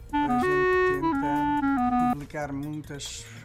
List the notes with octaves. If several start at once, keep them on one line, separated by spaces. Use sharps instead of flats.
D4
B3
F#4
E4
C#4
D4
C#4
B3
B3